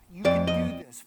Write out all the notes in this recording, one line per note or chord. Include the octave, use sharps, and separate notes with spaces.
F2 D5
D#5